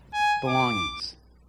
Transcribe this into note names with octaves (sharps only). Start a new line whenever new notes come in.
G#5
D6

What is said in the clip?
belongings.